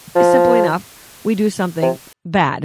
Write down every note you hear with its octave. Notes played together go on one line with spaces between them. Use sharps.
F3
C3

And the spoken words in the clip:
simple enough, we do something bad.